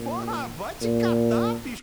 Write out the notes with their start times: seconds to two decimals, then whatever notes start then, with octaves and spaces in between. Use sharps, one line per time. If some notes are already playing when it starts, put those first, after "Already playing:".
Already playing: A#2
0.81 A#2